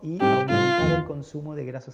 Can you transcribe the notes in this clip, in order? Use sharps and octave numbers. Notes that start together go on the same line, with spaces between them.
A2 G3 C4 D#4 G4
A2 G3 C4 D#4 F4
F1 D#2 D#3